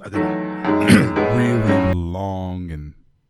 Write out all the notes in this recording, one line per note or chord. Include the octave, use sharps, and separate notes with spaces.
E2 D#3 F#3 A3
F#2 D#3 G#3
A2 G#3 B3
A2 F#3 C#4